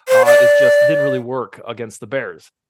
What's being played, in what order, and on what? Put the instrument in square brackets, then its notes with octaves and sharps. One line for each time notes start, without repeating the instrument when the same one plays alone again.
[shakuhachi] C5
D5